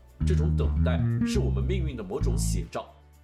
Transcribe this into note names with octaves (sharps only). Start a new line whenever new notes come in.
D#2
D2
E2
A#2
A#3
C2
A1